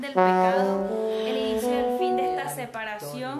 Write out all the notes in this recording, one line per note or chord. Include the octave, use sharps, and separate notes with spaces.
F#3
G3
A3
B3
F#4